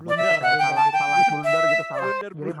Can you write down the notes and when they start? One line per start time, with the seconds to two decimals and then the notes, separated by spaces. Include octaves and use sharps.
0.09 D5
0.17 E5
0.43 F#5
0.59 G5
0.76 A5
0.93 G5
1.44 E5
1.94 D5
1.99 C5